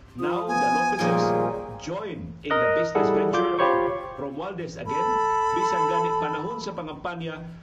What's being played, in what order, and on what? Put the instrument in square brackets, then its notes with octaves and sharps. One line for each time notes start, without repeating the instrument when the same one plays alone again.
[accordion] F3 D#6 [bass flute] F4
[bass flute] B3 [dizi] G#5
[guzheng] A#2 D#3 F3 [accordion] G3 C#4 F4 [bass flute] G#4
[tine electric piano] A#4 D#5 F#6
G3 E4 G#4 A4 F#5
F4 D6 G6
F4 G4 C5 C#5 B5 C#6
[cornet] A4 [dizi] B5